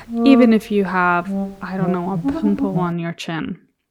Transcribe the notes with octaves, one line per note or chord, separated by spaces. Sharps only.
A#3
G3
E3
F3
E3
C#4
E4
D4
C#4
E3